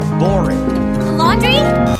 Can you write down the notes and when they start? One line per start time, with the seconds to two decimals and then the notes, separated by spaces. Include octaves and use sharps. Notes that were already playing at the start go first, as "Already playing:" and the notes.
Already playing: D#3 G#3 G#4
0.12 D#4
0.40 C4
0.67 G#3
0.95 C3
1.22 A#3 A#4
1.43 G#5
1.51 F3
1.56 D#5
1.64 F5
1.79 A#2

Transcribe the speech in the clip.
boring. A laundry?